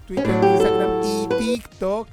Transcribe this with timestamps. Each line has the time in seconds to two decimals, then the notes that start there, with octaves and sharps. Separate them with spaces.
0.17 C#4
0.24 A2 F#3 D4
0.42 G4
0.60 A4
1.31 B4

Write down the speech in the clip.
Twitter, Instagram y TikTok.